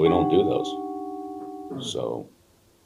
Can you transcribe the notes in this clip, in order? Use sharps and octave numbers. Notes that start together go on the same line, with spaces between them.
D4 D#4 G4 F#5 G5 C#6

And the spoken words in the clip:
we don't do those. So